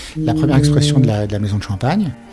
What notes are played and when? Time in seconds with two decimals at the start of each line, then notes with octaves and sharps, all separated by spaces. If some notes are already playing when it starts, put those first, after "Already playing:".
0.16 D#3
0.53 D3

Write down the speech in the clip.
la première expression de la, de la maison de champagne.